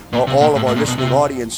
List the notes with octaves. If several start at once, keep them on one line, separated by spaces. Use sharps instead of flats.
A#2
C3
A#2
A2
A2
A#2
B2
C3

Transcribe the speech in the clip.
uh, all of our listening audience